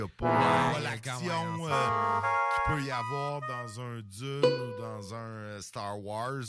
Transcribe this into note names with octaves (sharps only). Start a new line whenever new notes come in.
E2 G#2 E3
B5
A3 A#3 G#4 A#4
A#4 C#5 F5 G#5
B5 D#6
D#5
B4